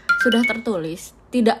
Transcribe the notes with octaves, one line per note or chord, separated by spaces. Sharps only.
F6
G6
F#7
C#7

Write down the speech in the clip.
sudah tertulis tidak